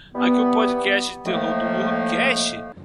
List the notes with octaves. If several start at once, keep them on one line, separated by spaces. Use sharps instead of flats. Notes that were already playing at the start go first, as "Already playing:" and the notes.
E3 G3 B3
A2 D#3 F3 A3 A#3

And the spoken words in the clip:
aqui o podcast de terror do Willcast,